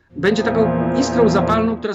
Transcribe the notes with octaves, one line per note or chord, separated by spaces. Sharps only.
E2 A#2 F3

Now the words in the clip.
będzie taką iskrą zapalną, która